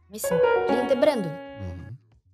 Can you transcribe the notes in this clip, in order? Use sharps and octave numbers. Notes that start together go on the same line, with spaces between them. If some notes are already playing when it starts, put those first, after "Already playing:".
C#5
B4
A#4
F#4
C#4